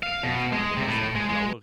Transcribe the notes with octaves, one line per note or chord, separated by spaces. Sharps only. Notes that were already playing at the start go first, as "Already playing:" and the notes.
F5
B2
G#3
C3
A2
G#3
G#3